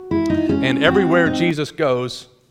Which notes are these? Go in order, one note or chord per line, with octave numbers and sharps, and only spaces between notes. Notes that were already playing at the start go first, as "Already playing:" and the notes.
Already playing: F#4
G#3 E4
D#4
G#3 C#4
C4 F#4
C4 D#4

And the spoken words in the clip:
and everywhere Jesus goes,